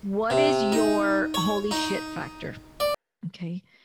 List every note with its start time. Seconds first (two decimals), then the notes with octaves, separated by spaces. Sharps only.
0.30 C3
0.72 D#4
1.34 C#5
1.71 D#4
2.80 D5